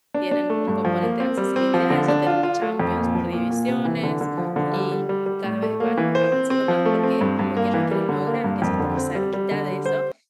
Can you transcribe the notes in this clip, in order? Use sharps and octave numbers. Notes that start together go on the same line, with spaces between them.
D4
D4
A3
G2
F3
A#3
C4
G3
C4
F3
D3
D4
F4
F4
A3
F2
A#2
F3
A#2
A#2
C3
E3
D3
D3
F3
D3
G3
G3
G3
G3
A2
A3
A#3
E3
C5
C4
C4
F3
A3
C4
G2
G2
A#3
E3
G3
D3
A#3
G2
F2
D3
C4
G3
G3
D3
G3
C5